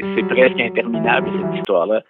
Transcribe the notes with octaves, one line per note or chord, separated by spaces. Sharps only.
G3
F#3
F#3
E3
F#3
G3
G3
F#3
E3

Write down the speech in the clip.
C'est presque interminable cette histoire-là.